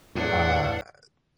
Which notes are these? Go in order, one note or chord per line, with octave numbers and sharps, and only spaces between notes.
E2 A2 D4 F#5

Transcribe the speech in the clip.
uh,